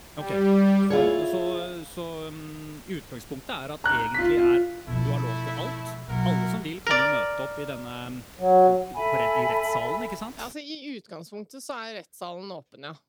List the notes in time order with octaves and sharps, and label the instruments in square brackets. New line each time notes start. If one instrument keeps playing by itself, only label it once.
[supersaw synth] G3
[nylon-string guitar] E4 F4 G#4 C#5
[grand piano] A#5 F#6
F4 B6
F4
[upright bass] B2 F3 [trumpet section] A3 E4
[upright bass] B2 F#3 [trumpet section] E4 F#4 A#4
[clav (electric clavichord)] A#4 D5
[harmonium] F#3
[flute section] A4 E5 G#5 B5